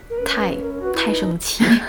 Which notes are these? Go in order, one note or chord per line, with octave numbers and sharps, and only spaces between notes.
A#4
C#4 B4
B4
A#4
F#4 B4
E4
D#4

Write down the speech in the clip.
太太生气。